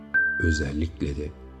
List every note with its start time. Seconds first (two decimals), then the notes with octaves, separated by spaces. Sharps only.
0.14 G6